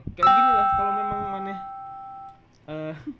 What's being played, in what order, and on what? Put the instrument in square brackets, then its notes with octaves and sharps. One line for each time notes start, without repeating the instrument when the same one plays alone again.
[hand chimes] G5 E6